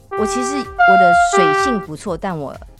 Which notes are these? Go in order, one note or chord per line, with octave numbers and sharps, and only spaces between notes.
G4
F5
G4